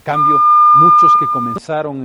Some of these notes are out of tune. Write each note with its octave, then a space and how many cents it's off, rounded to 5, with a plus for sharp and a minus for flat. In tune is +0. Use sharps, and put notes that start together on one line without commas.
D6 +45